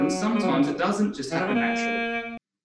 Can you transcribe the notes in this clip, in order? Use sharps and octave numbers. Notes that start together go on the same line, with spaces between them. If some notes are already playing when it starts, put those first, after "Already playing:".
Already playing: F#3
G#3
F#3
E3
E3
F#3
G#3
A#3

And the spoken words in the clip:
And sometimes it doesn't just happen naturally.